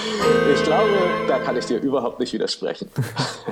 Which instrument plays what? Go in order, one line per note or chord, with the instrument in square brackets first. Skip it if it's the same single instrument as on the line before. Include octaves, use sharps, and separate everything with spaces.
[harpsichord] E2 G#4 A#4 [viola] A3 C6 [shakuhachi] C5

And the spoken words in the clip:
Ich glaube, da kann ich dir überhaupt nicht widersprechen.